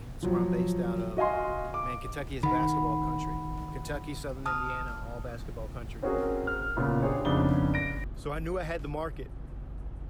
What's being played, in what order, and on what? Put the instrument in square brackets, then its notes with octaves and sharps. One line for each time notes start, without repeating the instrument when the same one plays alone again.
[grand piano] F3 F#3
F#4 D#5 F5 G#5 C6
D6
[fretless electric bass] D#3 [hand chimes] F#5 B5
[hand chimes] A5 D#6 F6
[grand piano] C4 C#4 F#4 G#4 A#4
F6
A#2 C#3 B3 F4
D4 G4 G#4 C5 C#5
F2 C#3 B3 D4 D#4 G7
A#6 D7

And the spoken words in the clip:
That's where I'm based out of. Man, Kentucky is basketball country. Kentucky, Southern Indiana, all basketball country. So I knew I had the market.